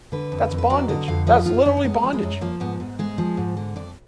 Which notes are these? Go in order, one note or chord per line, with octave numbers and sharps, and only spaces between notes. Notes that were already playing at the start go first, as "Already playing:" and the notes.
D3 B4
F2
F2
B4
F#3 D5
D3 D#5
F2 F5
F3 D#5
F#2 F4
F#2 D4
D4
G#3 B3
F3
G#3
F#2
F3 A#3
G#2 B3
G#2
G#3 G#4
F3
G#2
D3
F2 D5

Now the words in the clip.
That's bondage. That's literally bondage.